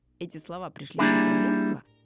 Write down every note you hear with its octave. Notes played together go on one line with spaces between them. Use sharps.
G3 A#3 D4 E4 G#4